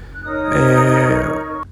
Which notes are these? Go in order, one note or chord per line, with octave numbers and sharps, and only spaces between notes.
F#6
D#4 A#4 C#5 D#6
C#6